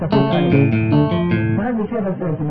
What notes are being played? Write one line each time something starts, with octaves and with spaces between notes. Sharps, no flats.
C#3 A3
F3
A2 C#3
A2
D3 A3
F3
A2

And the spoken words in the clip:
تفوت عليه. فهذا شيخ الإسلام